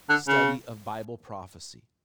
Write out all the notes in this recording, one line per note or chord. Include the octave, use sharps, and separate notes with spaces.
D3
C#3